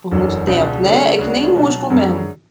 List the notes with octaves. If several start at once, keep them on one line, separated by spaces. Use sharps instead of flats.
F#1 E2 D3 F#3
C#2 B2 G#3 D4
C#3 F#3 A3 D4
D2 C#3 G#3 D4 F#4
B2 F#3 C#4 F#4
F#2 D3 G#3